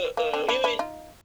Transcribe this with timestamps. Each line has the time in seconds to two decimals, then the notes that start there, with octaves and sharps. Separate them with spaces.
0.17 A#3
0.33 C4 D4
0.48 D4 E4
0.64 D4 E4
0.79 D#4 F4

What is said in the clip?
呃，因为。